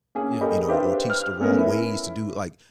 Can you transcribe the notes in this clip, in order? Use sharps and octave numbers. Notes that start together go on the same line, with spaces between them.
A#3 C#4 G#4
G4 A4 A#4 D#5 B5
D4 G4 B4 C5 E5 F5
F6
A3 B3 C#4 A4 A#4 G#5
E4